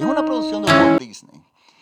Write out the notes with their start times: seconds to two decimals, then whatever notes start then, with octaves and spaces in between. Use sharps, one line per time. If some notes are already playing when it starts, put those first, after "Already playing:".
Already playing: D#4
0.67 E3 G#3 C#4 E4
0.79 E4